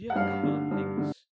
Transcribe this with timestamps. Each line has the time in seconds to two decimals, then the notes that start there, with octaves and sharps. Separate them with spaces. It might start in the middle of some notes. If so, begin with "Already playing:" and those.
0.10 F#5
0.15 G2 F5
0.43 D3
0.71 G2
0.97 D3